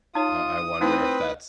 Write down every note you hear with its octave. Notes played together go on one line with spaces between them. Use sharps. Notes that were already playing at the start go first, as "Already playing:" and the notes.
D#4 F4 C#5 A5 D#6
A3 C4 D#4 E4 B4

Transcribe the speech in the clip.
I, I wonder if that's